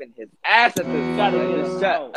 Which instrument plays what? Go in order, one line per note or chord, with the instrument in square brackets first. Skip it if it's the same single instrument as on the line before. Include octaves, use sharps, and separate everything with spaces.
[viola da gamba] E2 F#4
[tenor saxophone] F#3